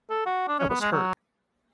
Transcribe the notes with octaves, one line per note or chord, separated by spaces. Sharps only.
A4
F#4
D4
C#4
B3
G#3
F#3